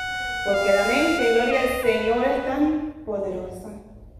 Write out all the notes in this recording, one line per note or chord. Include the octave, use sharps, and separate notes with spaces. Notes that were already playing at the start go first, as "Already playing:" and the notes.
Already playing: F#5
F5
F#5
D#5
B4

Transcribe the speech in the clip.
Porque la mente, gloria al Señor, es tan poderosa.